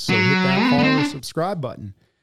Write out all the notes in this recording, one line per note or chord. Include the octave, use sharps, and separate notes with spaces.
F#3
C4
B3
B3
C4
D4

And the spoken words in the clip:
So hit that follow or subscribe button.